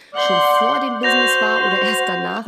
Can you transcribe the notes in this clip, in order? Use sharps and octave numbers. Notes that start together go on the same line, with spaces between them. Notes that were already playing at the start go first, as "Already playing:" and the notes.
D5 F#5 C6 G6
F#4 C5 G6 A#6 F7